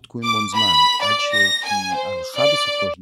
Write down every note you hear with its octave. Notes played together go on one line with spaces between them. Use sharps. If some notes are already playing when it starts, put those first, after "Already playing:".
D6
B5
D5
A#6
G#5
C5
D5